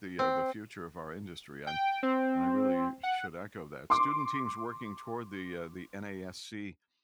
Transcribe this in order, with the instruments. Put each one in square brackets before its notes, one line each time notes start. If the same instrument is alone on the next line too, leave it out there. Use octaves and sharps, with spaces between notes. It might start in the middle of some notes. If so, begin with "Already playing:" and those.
[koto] C4
[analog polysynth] G5
C4
F#5
[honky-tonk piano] C6 D6